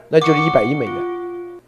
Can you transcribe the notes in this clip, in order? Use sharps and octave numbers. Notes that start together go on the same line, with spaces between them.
F#5 C#6 D6 C#7
F4